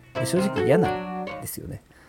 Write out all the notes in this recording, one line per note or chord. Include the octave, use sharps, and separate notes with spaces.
C3 E4 E5
C3 D#3 C4
F#4 G#4 A4
F#3 D4
D#2 G#2 C#5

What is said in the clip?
で正直嫌なんですよね。